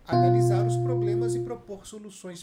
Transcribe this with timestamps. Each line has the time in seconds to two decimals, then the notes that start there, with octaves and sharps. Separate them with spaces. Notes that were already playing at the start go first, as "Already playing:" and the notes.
0.12 B2 F4